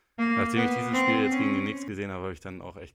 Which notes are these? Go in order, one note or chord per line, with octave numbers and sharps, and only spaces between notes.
A#3
B3
C4
C#4